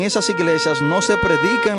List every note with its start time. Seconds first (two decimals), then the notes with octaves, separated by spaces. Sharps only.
0.13 A#4
1.08 A#4